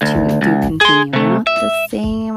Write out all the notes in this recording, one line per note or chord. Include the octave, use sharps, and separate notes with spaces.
D2
C#2
G#4 C6
C3 A3
E5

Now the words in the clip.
too do continue. They're not the same,